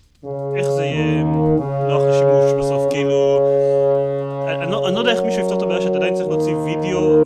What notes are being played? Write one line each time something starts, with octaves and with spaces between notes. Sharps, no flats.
C#3
D#2 D#3
C#3
C#3
F#2 F#3
D#2 D#3
D#2 D#3